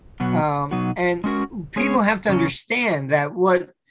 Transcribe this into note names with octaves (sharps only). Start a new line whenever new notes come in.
B2 F#3 B3 F#4
B2 F#3 B3 D#4 F#4
G#3 C#4 F#4 A#4
G#3 C#4 G#4 C#5
E2 C#3 F#3 C#4